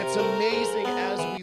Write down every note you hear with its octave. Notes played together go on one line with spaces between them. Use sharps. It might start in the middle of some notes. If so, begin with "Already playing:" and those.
Already playing: C3 A#4
A3
G#2
B3
E3